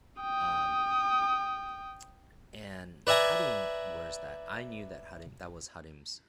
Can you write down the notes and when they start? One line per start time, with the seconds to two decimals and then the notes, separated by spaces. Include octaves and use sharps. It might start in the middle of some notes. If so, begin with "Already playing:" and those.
0.21 G5 D#6
3.07 B4 D5 E5 G#5 A#5